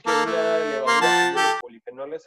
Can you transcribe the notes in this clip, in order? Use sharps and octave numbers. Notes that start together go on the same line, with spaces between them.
A#3 A4
A3
A#3 C6
F3 F#5 A5
G4 A4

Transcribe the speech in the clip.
que una levadura se lleve polifenoles